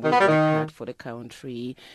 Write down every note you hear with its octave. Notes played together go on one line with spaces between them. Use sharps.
D#3
B3
G3
D#3